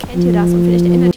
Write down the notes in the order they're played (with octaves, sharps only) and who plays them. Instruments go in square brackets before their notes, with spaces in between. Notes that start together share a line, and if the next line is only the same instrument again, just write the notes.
[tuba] F3